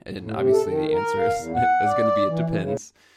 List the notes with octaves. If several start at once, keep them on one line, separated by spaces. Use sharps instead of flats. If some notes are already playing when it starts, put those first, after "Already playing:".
A2
C3
A4
D#3
A#4
F5
E2
F#5
D5
E3
E3
C#3